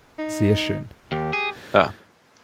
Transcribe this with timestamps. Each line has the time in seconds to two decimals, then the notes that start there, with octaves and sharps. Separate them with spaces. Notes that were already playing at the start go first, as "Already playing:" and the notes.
0.18 D#4
1.12 D#2 G4
1.33 G#4